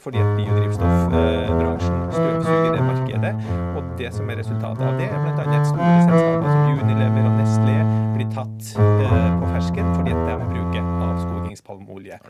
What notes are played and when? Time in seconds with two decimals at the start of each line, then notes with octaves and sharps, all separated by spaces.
0.13 G#2
0.47 G#2
0.79 F2
1.12 E2
1.46 E2
1.79 F2
2.12 E3
2.45 E3
2.78 C3
3.11 A2
3.45 F2
4.12 G#2
4.44 A2
4.77 C3
5.10 D3
5.44 D3
5.77 F3
6.11 E3
6.43 D3
6.77 A2
8.76 G#2
9.09 F2
9.42 F2
9.76 F2
10.09 E2
10.42 F2